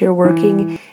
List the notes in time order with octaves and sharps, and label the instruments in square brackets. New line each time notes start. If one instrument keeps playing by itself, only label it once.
[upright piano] E3